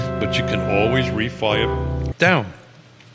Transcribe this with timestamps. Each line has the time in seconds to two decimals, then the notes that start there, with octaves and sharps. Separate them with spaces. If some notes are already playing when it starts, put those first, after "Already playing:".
Already playing: E2 C3 F#3 C5 E5
1.46 D2 C3 E3 G4 B4